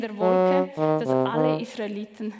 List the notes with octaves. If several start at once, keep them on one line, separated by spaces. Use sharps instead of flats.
F#3
D#3
C3
D#3